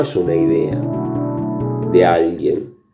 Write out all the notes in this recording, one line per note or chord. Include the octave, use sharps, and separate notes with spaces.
F#4
D3 E4
C#4
G#3
C#4
B2 D4
E4
F#3 A3 F#4
E4
B2 D4
F#3 A3 E4
B2 G#4
A3 A4